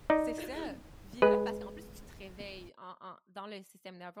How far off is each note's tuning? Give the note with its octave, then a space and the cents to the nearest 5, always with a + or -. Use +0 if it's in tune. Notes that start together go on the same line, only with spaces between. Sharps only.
D#4 +0 D5 +10
G#3 +15 G#4 -25 B4 +0